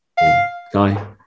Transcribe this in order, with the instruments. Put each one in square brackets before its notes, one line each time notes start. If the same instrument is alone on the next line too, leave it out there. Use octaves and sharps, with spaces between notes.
[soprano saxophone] F5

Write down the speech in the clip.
Thôi.